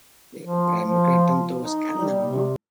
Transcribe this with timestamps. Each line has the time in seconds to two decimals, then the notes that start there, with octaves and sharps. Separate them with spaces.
0.42 F3
0.79 F3
1.58 D#4
1.97 G3
2.25 C3